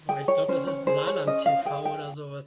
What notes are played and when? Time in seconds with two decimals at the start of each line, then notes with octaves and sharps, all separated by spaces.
0.09 G#4 G5
0.28 C#5
0.49 C#4 C5
0.67 C#5
0.87 G#4 C5
1.07 C#5
1.27 C#4 D#5
1.46 F5
1.65 G#4 G5
1.85 G5